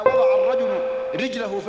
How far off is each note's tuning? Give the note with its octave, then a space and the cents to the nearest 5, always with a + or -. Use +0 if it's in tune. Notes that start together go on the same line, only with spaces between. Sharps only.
C5 -10